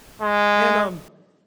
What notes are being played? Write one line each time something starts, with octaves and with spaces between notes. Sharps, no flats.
G#3